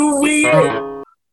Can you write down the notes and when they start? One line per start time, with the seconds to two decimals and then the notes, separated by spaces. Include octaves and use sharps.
0.44 B2
0.52 D#3
0.61 C#3
0.70 A2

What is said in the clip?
ouvriers